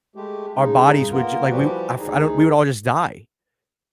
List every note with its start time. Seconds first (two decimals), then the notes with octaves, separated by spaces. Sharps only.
0.15 G#3 A3 G4
0.57 C#3 G#3 D#4
1.11 A#3 B3 F4 A#4
1.50 E3 F3 G3 F#4 G4 B4
1.99 D2 D#3 D#4 G#4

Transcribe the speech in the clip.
our bodies Mm. would ju- like we I, I don't we would all just die